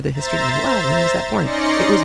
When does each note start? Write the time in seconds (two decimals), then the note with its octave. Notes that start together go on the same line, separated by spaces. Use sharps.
0.13 C5 E5 A#5 A6
1.41 C#4 D#4 D5 C6 A#6 C#7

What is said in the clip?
the history. You know, wow, when was that born? It was